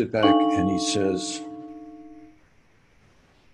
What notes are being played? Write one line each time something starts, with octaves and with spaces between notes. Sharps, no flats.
D4 D#4 A4 F5 C#6 F#7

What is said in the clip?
it back and he says,